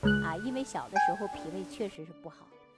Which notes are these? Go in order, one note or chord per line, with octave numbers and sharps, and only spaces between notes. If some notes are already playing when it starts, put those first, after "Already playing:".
C#2 G#3 F#6
G5 G#5